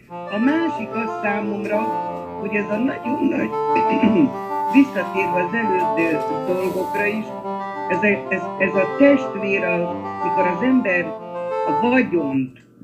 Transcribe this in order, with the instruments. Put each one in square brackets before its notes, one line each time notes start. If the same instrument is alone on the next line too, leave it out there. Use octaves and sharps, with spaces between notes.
[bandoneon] F3
D5
A4
D4
C3
A4
F4
A3
A2
A2
D4
F3
F2
F2
A3
D3
F3
F4
D4
A3
D3
A4
D4
A3
G3
G3
G4
D4
G3
G3
F4
D4
D3
A4
D4
A3
C3
A4
C4
G3
F2
D4
F3
C3
G3
G3
G4
D4
C3
C3
F4
G3
D3
G4
C4
A3
C3
C3
A3
F3
G2
G4
D4
G3
F3
F4
C4
A3
F3
C5
A4
D4
G2
G2
A3